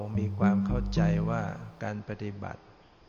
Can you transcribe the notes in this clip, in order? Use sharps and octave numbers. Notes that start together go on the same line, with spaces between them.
G2
G3
G1
E3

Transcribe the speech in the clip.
มีความเข้าใจว่าการปฏิบัติ